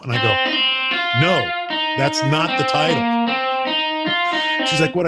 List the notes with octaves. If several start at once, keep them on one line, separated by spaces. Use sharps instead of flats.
C4
D#4
C4
F4
D#4
C4
A#3
C4
D#4
F4
D#4
C4